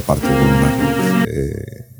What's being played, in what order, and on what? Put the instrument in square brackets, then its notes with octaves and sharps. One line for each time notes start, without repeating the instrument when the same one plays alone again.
[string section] A#3 [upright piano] C4
[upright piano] A#2
C4
[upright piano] C#3 [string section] A#3
[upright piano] F#3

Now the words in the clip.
parte de una red eh,